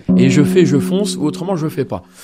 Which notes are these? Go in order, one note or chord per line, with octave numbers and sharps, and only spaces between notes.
F#3 C4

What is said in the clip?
et je fais, je fonce, ou autrement je fais pas.